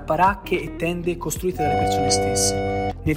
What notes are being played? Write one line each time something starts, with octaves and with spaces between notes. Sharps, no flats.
G2 F#5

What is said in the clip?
baracche e tende costruite dalle persone stesse, nel